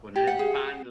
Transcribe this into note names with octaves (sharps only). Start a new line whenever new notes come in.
G4
F#5
G#4